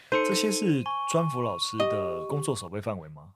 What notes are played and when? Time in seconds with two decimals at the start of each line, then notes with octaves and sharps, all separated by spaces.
0.12 D#4 A4 C5 C#7 D#7
0.86 G#5 C#6
1.80 G4 D#5